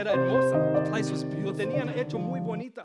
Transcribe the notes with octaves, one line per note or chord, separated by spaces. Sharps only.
D5
C3 C5
C5
D#3 D#5
D5
C3
D#3
C5
D3 D5
F3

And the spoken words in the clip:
era hermosa. The place was Lo beautiful. tenían hecho muy bonita.